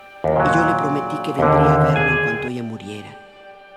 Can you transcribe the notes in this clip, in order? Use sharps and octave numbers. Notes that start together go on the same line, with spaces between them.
D#2
A#2 F#3
D#2 D3
G#4 G#5